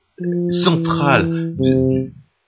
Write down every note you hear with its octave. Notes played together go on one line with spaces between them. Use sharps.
F3
E3
C3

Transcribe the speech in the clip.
centrale de,